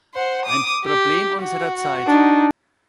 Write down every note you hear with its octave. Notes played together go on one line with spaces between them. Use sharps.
C5 F#5
D6 D#6
G4
F#4
D4 D#4